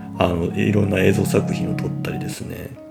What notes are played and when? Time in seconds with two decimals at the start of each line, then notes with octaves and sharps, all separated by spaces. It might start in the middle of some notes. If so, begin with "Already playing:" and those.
Already playing: G#2 F3 G#3 C#4 F#5
0.42 C#3 F3 G#3
0.98 C#3 F3 G#3 G#5
1.12 F#5
1.26 F5
1.40 D#5
1.54 C#3 F#3 A#3 D#4
2.10 C#3 F#3 A#3 D#4 F#5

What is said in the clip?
あのいろんな映像作品を撮ったりですね。